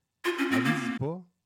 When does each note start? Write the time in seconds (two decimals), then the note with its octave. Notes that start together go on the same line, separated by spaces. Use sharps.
0.25 F4
0.38 C#4
0.52 C4
0.65 A#3